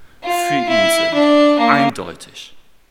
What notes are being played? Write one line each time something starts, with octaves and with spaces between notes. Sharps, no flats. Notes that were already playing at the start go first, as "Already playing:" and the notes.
F4
E4
D4
A#3